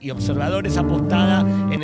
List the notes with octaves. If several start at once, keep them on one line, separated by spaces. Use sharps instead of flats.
A#1 G2
D#2 D3
G#2 G3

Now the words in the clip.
y Observadores apostada en